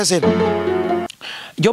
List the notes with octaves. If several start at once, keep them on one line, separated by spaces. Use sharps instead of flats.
F#2 F3 A3 A4
A4
G#4
F#4
F#4
F4